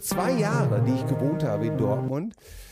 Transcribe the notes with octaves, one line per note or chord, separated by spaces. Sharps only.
G3
F3
D#3
C#3
A#2
C3
D#3
C3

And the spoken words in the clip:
zwei Jahre, die ich gewohnt habe in Dortmund.